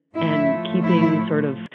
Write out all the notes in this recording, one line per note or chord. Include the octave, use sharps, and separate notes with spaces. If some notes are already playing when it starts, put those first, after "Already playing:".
A2 F3 A3 E4
E4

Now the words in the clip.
and keeping sort of